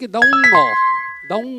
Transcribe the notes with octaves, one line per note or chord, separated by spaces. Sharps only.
G#6
E6
B6
C6